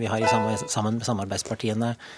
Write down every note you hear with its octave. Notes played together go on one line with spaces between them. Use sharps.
B4 E5 A5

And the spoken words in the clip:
Vi har sammen med samarbeidspartiene